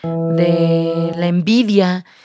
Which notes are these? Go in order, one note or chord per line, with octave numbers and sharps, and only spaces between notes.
E3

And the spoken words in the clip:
de la envidia